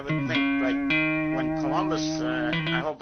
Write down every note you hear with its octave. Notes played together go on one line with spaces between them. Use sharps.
D#3
C#3
B2
C#3
D#3
E3
D#3
E3